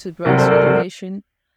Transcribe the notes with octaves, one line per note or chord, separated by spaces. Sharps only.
C2 C3 F#3 A#4 D5
A4 C5
A#4 D5
C3 F#3